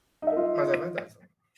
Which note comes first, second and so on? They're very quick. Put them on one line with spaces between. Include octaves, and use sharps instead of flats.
D#4 E5 A#4 F4